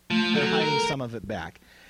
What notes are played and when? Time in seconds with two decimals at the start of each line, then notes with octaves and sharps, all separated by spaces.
0.11 F3 A3
0.35 F#3 A4
0.61 A#4